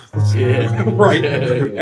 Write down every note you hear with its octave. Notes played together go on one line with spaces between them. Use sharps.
G#2
A#2
C3
D#3